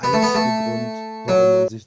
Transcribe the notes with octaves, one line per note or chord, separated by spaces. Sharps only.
B3
A3
B3
A3
F#3